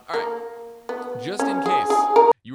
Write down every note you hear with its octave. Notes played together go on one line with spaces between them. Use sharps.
A#3
B3
C#4
G#4
G#4
A#4